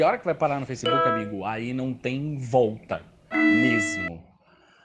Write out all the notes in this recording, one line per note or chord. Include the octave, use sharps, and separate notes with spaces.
E4 B4
A#3 D#4 E5